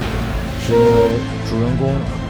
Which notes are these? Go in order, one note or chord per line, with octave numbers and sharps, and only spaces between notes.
A#4